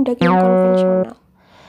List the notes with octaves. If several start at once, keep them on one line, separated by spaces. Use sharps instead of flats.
F3
F#3